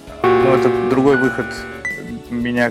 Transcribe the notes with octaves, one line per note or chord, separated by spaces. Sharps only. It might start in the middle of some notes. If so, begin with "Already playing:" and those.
A#2 F#4 G4
F#6
B6